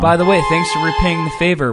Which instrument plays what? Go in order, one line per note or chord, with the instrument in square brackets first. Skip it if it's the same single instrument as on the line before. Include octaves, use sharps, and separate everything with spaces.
[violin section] G#4 A5 C6